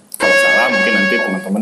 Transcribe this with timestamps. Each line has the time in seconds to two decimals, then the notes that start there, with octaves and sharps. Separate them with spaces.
0.21 C#5
0.72 C#5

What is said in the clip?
Kalau salah mungkin nanti teman-teman